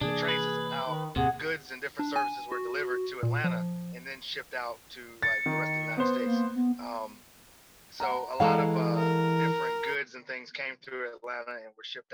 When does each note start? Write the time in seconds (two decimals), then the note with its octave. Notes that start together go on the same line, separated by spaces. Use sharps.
0.01 C3 E3 A#3 D4 G#4
0.28 B4
0.85 D#3 D#4
1.16 D#2 A2 C3 A#3 G#4 F#5
1.99 D4
2.16 G#5
2.52 F#4
3.23 A#2
3.44 F3
5.23 A6 C#7
5.46 D#3
5.97 B3 C5
6.26 A#3
6.56 B3
8.00 F#5 A#5
8.40 E3 G#3 A4 F5 F#5 A#5
8.97 A#4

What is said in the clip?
the train system, how goods and different services were delivered to Atlanta and then shipped out to like the rest of the United States. Um, so a lot of uh, different goods and things came through Atlanta and were shipped